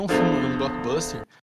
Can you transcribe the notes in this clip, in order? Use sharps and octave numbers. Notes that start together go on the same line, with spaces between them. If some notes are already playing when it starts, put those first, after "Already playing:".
E2 D3 F3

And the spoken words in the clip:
um filme, é um blockbuster